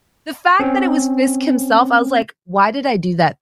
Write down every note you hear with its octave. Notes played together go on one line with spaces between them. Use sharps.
C4 C#4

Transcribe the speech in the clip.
the fact that it was fisk himself i was like why did i do that